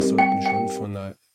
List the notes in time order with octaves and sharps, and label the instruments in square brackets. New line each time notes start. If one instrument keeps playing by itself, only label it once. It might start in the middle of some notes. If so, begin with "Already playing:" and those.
Already playing: [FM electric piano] G3 C4 D#4 G4 A#4
[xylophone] G5
G5